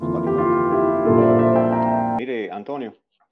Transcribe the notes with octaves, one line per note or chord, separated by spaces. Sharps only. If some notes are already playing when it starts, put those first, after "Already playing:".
Already playing: G1 F2 E3 A#3 F4
G4
F4
E4 G4
A#1 A#2 G3 A#3 F4 A4
D5
C5 E5
C5 E5
E5 G5
G5 A#5